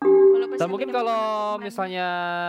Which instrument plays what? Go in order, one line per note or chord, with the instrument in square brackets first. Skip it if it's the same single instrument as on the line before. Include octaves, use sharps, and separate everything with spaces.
[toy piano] D4 G4